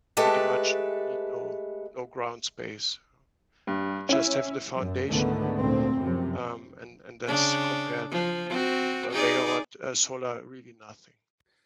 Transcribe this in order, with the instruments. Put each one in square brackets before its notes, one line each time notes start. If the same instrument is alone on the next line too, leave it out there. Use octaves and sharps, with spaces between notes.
[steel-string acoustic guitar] G#3 A3 G4 A4 B4
[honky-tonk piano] G2
C#4 E4
[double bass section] F#2
C#2 G#2 D3 D#3 A3 B3
D2 A#2 C4
F#2 C3 F3
[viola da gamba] C#3 D4
F3
C4 F#4
D#4 G#4 D5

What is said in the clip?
pretty much need no no ground space. You just have the foundation, um, and and that's compared to a megawatt uh, solar really nothing.